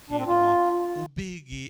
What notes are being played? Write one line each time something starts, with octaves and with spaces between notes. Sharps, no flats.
D4
C4
F4